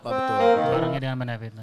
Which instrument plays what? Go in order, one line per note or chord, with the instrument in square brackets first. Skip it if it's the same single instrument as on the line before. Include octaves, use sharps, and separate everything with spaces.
[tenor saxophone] C4
A#3
D#3
E3